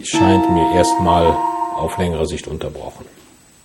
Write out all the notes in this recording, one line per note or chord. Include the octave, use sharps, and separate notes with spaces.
E4 F4 A5 A#5